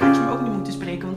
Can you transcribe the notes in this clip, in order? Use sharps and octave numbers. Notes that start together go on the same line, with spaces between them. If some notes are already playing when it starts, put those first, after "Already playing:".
C#3 F4 G4 D5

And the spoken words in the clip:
had je me ook niet moeten spreken, want